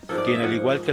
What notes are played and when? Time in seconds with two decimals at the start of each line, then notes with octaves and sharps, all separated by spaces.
0.09 G#2 F3 A#3 A4
0.18 D5
0.26 D#5
0.35 E5
0.42 G#2 F3 A#3 F#5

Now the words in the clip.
quien al igual que